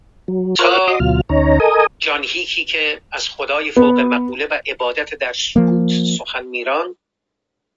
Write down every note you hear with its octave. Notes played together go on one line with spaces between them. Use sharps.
F#3
F4 A#4 C5 C#5 F6 F#6
F#4 D#5 C6 D6 D#6
D2 B2 F#3 F4 F6
D2 C#4 D#4 C#5 A#5
A4 A#4 D#5 G#5 D#6
B3
F3 A#3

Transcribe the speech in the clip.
تا جان هیکی که از خدای فوق مقوله و عبادت در سکوت سخن میران